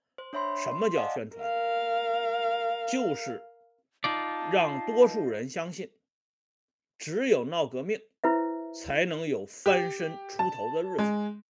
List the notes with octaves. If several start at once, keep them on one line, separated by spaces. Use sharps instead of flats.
C5
D4 C#5 E5 B5 C6
C6
D5 D#5 F5 F#5 G#5 A5
A#4 F5
D#4 F4 D5 A5
E4 B4 C5 E5
G4
A5
G#3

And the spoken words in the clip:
什么叫宣传？就是让多数人相信，只有闹革命才能有翻身出头的日子，